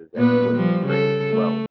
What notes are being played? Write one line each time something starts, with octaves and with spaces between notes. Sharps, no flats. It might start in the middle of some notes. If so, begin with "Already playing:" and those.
A#2 B3 B4
F3 G3
C#3 A4
A3